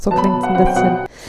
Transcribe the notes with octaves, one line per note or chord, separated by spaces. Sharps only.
F#3 B3 A5
B5
B2
F#5
F#3 C4 F#5
G5
B2 F#5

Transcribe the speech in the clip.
So klingt es ein bisschen.